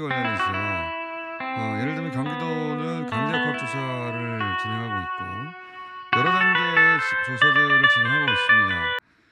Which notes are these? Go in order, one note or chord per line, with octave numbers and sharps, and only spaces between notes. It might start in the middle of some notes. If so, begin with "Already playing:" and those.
C4
E4
F#4
E4
C4
B3
A3
B3
E4
F#4
F#4
F#4
A4
B4
A4
C5
D5
D5
D5
D5
C5
B4
D5
B4